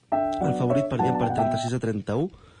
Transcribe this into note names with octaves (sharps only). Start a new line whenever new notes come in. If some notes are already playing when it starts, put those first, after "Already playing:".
D3 E5 G5
F#3 B3 D4 D5 F#5
D3 C#5 E5
F#3 B3 D4 F#5 A5
A5
G5
B2 F#5
E5 G5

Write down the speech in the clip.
el favorit perdien per 36 a 31